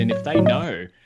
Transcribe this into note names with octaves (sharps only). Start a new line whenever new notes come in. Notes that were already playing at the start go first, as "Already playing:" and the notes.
Already playing: A2 F#3
C#5
A2 F#3 D5
D#5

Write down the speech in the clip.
And if they know